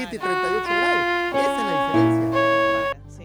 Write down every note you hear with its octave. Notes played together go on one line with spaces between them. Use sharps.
F#4
F4
C#4 C#5
A#2 E4
C#5